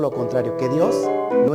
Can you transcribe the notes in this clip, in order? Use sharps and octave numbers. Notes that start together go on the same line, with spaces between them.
E3 G#4
B5
D4 G4 C#5
G#3 F#5 C6
A3 C4 E4 B4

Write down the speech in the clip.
lo contrario, que Dios no